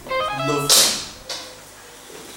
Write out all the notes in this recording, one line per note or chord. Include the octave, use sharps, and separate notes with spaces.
C5
D#5
G#5
E5